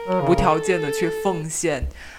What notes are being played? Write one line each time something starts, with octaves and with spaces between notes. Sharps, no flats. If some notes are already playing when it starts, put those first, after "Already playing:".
Already playing: A#4
F#3
C#3
C#3
A4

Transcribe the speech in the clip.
无条件的去奉献，